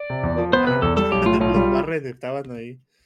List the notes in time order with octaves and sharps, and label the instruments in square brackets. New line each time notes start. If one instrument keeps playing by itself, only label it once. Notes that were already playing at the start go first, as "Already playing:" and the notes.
Already playing: [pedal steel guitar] D5
[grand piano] C3
E2
F3
[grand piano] B3 [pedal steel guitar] C5
[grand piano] C3 [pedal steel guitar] B4
[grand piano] E2 [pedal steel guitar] A4
[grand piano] G3 [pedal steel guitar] A4
[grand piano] B1 [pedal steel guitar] G4
[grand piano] A2 [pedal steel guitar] F4
[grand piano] B1 [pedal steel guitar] F4
[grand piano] G3